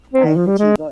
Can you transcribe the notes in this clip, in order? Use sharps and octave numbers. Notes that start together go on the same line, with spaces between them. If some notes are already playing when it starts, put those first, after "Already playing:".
C4
D#3
F3
G3
G#3